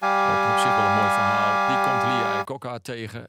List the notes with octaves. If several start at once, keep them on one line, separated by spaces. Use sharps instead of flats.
G3 G4 F5 G#5